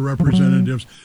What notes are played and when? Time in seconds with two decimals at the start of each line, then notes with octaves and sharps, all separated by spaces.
0.20 F3
0.26 D3
0.33 F#3